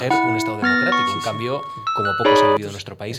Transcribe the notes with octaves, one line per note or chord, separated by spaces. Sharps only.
E4 F#5
B3 F6 A6 A#6
C#6
E6
F#6
D#4 G#4 C#5 D5 B5